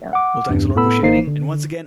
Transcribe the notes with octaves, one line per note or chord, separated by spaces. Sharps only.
F#5 D6
E2 G2 G3
A2 B3 A4 B5 E6
G#1 A#3 D#4 C5 C7
D3